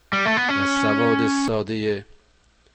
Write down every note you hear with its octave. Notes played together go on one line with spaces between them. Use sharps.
G3
A3
B3
C#4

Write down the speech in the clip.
و سواد ساده